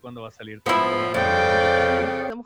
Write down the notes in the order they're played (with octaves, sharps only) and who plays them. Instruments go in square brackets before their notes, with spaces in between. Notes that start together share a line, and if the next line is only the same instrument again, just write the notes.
[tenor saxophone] F3 [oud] B3 E4
[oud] F2 [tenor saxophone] C#3 [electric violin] D5 G5